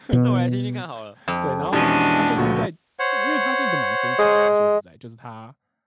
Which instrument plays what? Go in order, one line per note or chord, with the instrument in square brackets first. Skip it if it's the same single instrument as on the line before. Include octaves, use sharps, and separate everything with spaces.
[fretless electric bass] B2
[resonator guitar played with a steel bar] F2
[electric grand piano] F2 E4 G4 [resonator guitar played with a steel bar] B2 [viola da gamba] E3 G#3 C#4 [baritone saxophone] D4
[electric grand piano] C#2 A3 F#4 [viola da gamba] A#2 D3 F3
[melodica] C5 C#5 F#5
[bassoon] G#3